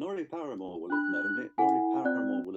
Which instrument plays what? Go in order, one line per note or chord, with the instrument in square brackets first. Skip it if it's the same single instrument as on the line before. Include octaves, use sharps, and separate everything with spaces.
[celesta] D4 B5 [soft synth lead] F#6
[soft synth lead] E4 [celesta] A4 F#5 G#5
[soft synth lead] C4 [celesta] F4 D5 F#6